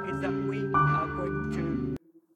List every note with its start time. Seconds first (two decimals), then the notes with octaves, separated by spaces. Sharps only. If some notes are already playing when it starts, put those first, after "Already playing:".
Already playing: G3 E6 G6
0.10 C#3
0.25 G3
0.41 G3
0.58 G3
0.74 D2 D6 F#6
0.91 D3
1.07 D2
1.23 G3
1.40 A3
1.56 C#4
1.72 B2